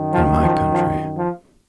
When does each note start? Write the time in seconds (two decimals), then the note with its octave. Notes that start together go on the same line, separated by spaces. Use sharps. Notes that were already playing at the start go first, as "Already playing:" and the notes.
Already playing: F#2 D#3
0.13 F3
0.42 F3
0.71 F3
1.16 F3